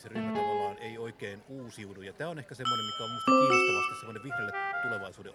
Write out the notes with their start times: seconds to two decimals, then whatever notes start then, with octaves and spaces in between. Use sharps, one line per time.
0.15 A3
0.35 G#4
2.65 E6 G7
3.28 C4 C5 D6
3.50 F#4 E6 C#7 E7
4.31 F5
4.53 G4
4.73 F5